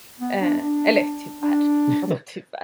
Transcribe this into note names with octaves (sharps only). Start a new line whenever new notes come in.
B3
D4
D4
D4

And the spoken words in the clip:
Eh, eller tyvärr. Vadå tyvärr?